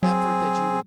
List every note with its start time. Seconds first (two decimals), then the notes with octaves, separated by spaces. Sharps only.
0.03 F#3 C4 G#4